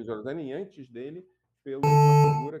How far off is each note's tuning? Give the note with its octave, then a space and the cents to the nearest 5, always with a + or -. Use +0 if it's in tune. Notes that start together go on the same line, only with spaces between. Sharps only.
D3 +0 A4 +0 A5 -10